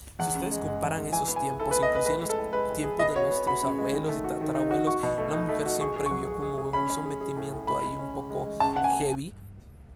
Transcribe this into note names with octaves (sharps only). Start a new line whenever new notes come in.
E2 F#5
C#3
G#3
G#3
E2
G#3
E3 G#5
B3
G#5
G#4
E4 A4
B4
B3
D#5
B3 B4
A2 B4
G#3
A4
A2
G#3 B4
A2
G#4
B3 D#5
F#4 C#5
B3
F#4 B5
C#3
G#3
D#3
A3
F#4
D#3
D#4
F#4
F#4 C#6
B2
A3
D#4
A3
F#4
G#4 C#6
G#4
F#3 C#6
G#4
G#4
G#4
C#4 B5
C#4
G#4
G#4
A2
A2
G#3 B5
G#3
C#4
C#2
G#3
G#3
C#2 A5
C#2 F#5
G#5